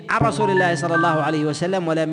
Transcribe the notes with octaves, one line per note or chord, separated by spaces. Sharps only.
C#3 D4
A#5
A6
D6 G6